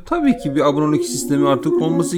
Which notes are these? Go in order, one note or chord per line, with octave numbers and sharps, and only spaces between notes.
F5
B4
C#5
B4
G#4
F#4
F4
B3
C#4
D4
F4
F#4
F4
B3
C#4